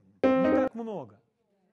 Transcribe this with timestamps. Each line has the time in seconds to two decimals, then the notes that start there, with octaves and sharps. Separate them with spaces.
0.24 C4
0.44 D#4
0.52 C4